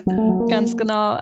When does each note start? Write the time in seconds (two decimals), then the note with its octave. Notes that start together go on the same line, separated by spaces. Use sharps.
0.07 F#3
0.18 A3
0.29 F#3
0.40 A#3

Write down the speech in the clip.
ähm, ganz genau.